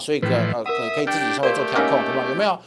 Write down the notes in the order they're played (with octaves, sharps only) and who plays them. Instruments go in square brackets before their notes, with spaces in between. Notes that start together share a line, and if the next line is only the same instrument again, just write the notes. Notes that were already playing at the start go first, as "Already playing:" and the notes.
[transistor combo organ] A2 E3 F3 [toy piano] C#4 B4
[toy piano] A#4 F#5 [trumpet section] E5 [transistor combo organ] D#6
[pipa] G3 [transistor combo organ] D4 G4 [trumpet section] G5
[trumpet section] A3 [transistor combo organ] G4 [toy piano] A#4 D5 F5 [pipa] C5
[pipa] A#3 C#4 D#4 [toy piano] A#4 F5 E6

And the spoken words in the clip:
所以个呃可可以自己稍微做调控，好不好？有没有？